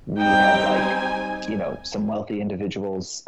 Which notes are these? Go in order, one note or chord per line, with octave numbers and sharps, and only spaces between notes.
G3 C4 D#4 G5
G#5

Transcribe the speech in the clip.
We had like you know some wealthy individuals.